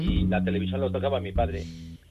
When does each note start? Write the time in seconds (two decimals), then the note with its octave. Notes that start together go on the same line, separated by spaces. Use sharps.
0.07 F2
0.16 F#2
1.36 E2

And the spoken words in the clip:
y la televisión lo tocaba mi padre.